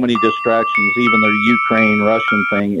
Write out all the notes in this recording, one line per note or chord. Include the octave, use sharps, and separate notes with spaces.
D6
C#7
E6
D7
D7
F6